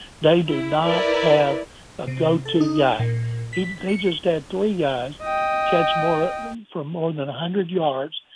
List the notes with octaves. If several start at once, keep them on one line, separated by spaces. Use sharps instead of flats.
E4
E4 A#4 B4 D5
C3
A4
D#4
A#2
B6
C#7
D#5 G5